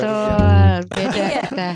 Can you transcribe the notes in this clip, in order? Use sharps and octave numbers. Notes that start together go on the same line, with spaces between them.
E2
F#2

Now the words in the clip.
Betul, beda Iya. kita.